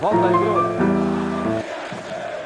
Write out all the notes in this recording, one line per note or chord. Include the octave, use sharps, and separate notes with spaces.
A2 F3 A#5
C6
D6
E2 E3 G3
A2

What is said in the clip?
Volta aí, Bruno.